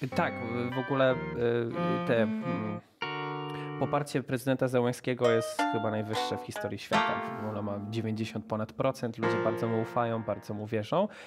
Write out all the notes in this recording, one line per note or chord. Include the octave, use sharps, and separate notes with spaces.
G2 C4 C#6
D5 G5 B5
B5
D#2 F3 A#4 C6
F3
A3
F3
D3 F#4 A#4
D#5
D4 F5
D3 B3 F#4
G#3
A3 A#3 F4 G4 A4
A#2 F3 A#3